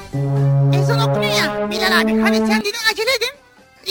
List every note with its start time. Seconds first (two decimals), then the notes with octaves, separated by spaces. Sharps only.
0.14 C#3
1.15 G#3
1.74 A3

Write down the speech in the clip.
Ezan okunuyor ya Bilal abi. Hani sen dedin acele edin.